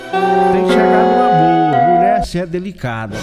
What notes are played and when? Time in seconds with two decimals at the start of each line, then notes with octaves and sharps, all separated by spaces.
0.13 F#3 G4
0.69 B3 G#4 C5 F#5 B6
1.73 B3 F5